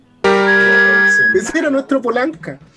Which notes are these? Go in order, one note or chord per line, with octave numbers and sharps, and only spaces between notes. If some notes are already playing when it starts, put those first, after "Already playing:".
G3 G4 A#4
G#6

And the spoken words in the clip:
La traducción. Ese era nuestro Polanca,